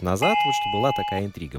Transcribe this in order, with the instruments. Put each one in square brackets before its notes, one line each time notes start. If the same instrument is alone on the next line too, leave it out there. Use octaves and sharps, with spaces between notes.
[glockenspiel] G#5 C7 E7 F#7